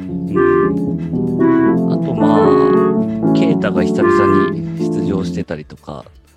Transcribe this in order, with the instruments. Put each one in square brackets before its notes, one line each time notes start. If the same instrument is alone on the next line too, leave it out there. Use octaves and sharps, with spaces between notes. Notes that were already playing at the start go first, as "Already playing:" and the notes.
Already playing: [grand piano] F#2
C#3 F3
[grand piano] D3 [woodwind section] F4 G4
[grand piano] F3 G#3 C#4
E2
B2 G3
[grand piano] C3 [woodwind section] E4 F#4
[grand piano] F3 A3
E3
A3 D4
[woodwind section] A4
[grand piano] C#3 [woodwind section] F#4 G#4
[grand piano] F#3 A3
A2
E3 A3 C#4 F#4
F#3
A3 D4 F#4
[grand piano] G2 [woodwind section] F4 G4
[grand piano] E3 G#3
E3
A3 D4 F4
F2